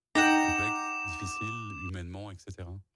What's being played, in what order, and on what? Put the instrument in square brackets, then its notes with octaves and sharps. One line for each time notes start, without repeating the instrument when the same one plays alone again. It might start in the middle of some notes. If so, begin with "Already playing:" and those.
[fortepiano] D#4 [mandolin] F#5 G5 A#5 [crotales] D6 E7